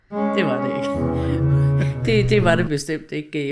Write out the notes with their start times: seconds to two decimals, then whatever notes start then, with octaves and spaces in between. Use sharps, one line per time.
0.12 G#3 C#4
0.48 C#4
0.94 E2 C3
1.38 C#3
1.93 B2
2.34 A2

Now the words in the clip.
det var det ikke. det, det var det bestemt ikke.